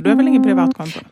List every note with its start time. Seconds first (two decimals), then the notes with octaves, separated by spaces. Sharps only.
0.05 C#4
0.13 C4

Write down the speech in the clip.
Du har väl ingen privat konto?